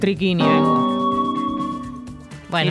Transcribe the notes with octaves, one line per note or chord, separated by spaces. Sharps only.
G3 B3 C#4 D#4 C#6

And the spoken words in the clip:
Triquini vengo, Bueno,